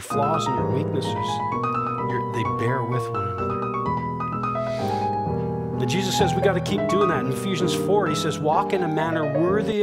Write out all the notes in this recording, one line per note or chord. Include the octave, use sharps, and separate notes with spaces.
A#2 G#3 D#6
E6
D#6
A#5
G#2 E3 G3 A#3
A#2 G#3 A#5
B5
G#5
B5
B2 A#3 C#6
D#6
E6
D#6
B2 G3 A#3 B5
B5
B5
B2 A#3 C#6
B5
A#2 A#3 C#6
E6
B2 G3 A#3 E6
D#6
D#6
C#6
E2 B2 G#3 B5
B5
D#6
B2 G#3 E6
D#6
E5
E5
G#2 G3 A#3 G5
G#5
G#5
G#5
E2 B2 G3 A#3
B2 G#3
G#5
E2 B2 G#3 G5
C#5
G2 D#3 G#3
E5
C#6
D#6
B2 G3 A#3
G2 D#3 G3 A#3
G2 E3 G#3 E6
G2 G3 A#3 G#5
G5
A#2 A#3 E5
D#5
D#5
C#5
E2 C#3 G3 A#3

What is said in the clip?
flaws and your weaknesses, they bear with one another. Jesus says we got to keep doing that. In Ephesians 4, he says, walk in a manner worthy